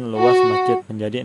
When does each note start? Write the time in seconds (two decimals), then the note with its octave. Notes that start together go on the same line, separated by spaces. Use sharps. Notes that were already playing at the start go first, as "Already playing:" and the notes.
0.19 F#4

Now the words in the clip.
luas masjid menjadi